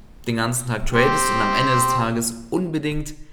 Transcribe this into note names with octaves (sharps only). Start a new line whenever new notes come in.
C4 G4